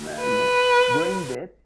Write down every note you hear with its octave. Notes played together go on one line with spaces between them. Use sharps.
B4